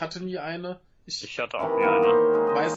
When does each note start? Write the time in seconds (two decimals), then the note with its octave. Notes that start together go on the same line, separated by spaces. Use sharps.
1.59 C3 D#3 E3 E4
1.81 D#3 A#3 B3
2.02 D#4 G4 C5 C#5
2.33 G#3 D#4
2.47 C5 D#5